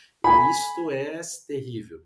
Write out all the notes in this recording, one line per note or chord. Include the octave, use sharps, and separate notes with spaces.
G#5 B5